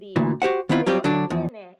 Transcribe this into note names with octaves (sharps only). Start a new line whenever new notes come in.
D2 A#2 E3
F#4 G4 C5 F#5
D#3 B3 C4 E4 F4
F#3 G3 C4 F4 G4
D3 F#3 D4
E2 F3